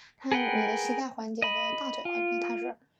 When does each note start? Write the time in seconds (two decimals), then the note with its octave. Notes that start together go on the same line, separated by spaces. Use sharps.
0.32 G#4 A#4 B4 F#5 G5
1.42 D#5 B5
2.05 F4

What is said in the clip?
它你的膝盖环节和大腿环节它是